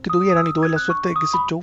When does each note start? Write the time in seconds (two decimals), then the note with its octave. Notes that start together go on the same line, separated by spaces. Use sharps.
0.10 D#6
0.30 D#6
0.37 E6
0.63 G#6
0.76 F#6
0.90 C#6
1.16 D#6
1.34 B5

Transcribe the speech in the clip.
que tuvieran y tuve la suerte de que ese show